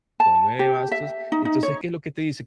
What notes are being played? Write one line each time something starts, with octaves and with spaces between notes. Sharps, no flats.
A5
G4
E5
D#4
D#4
C#5